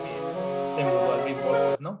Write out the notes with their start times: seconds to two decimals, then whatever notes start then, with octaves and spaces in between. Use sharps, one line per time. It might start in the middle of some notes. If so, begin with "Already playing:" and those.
Already playing: C#3 E3
0.34 C#3 F#3
0.84 F#4
1.02 F#4
1.18 E5
1.35 C#3 G#4
1.39 F#3
1.52 A#4